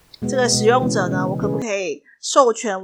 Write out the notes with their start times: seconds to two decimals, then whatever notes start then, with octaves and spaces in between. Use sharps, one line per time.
0.22 B2 G#3 B3
0.52 B2 G#3 B3
0.81 C#3 E3 G#3 C#4
1.11 C#3 E3 G#3 C#4
1.40 G3 C#4 G#4 B4